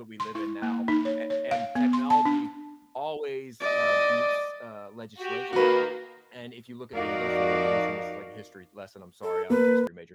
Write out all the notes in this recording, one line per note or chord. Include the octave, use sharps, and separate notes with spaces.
C6
E4
A#3
D#4
C#5
C#5
F5
B3
C6
A5
D4
D5 D#5
F#4 G4
D#3 A#3 F#4 B4
F2 D#4 F#4 A#4 D5 F5
A4
A#3 B4